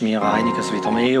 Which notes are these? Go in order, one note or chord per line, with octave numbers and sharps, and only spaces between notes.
F#2 D#3 F#3 C4 C6
A#5
C6
G#5
A#5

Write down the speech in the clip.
mir einiges wieder mehr